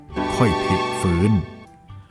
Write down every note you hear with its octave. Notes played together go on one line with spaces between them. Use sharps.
G2 B2 A3 G4 A5 C#6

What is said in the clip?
ค่อยพลิกฟื้น